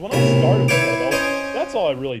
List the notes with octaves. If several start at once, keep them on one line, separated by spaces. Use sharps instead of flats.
B1 A2 C3 A#4 B5
E4 B4 C#5 F5 G5 D6
C#4 C5 D#5 G5 G#5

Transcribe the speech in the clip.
when I started with kettlebells, that's all I really